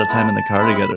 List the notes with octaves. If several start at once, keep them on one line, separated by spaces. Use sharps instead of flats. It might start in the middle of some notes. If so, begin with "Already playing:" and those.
Already playing: A5
G#3 B3 E4
G#3 C4 E4 B5